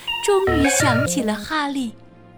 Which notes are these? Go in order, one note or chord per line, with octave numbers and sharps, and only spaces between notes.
A#5
D2 A2 B3 A4 D#5
C5 C#5 F#5 G#5
G#2 B2 D5 D#5 F6
F3
G#3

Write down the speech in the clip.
终于想起了哈利